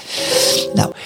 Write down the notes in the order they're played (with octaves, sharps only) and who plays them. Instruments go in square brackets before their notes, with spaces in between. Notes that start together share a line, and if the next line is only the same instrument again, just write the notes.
[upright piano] E3 C#5
C3 C5
C#5
C3
E3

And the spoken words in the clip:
Nou,